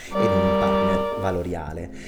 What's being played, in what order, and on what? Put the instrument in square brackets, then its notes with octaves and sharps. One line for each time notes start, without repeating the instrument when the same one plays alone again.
[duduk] G3 [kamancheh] A#4 D5